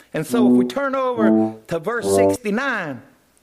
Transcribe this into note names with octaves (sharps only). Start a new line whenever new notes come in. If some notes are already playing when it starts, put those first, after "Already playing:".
B2
A2
G2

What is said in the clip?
And so if we turn over to verse 69,